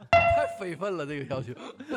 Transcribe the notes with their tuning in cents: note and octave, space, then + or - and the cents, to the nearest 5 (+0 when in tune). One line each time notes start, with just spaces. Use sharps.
F5 -45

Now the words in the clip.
太非分了，这个要求。